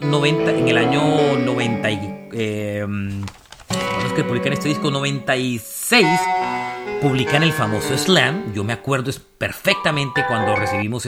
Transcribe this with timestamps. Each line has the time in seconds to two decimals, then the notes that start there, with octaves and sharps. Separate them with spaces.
0.02 E3 B3 A4
0.38 D2 A2 C3
0.80 B2 C#4 A#4 F#5
0.98 A2 D3 D4
1.18 B3 C#4 D#4 G4 A4 C#5
1.61 D3 G3 G#5
3.70 F#3 C4 B4
4.38 G#3 C#5
6.03 F#3
6.25 F#3
6.41 B2
6.86 G#3
7.26 D#3
7.63 G#2
7.83 D3
8.05 G3
9.71 B5 D6
10.16 B4 G5 A6
10.40 F#4 C5 G#5
10.56 C#7